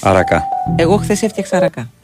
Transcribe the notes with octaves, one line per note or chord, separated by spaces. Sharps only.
F#5
G5
F#5
F#5
E1 E2 B2 F#5
E5
D5
C#5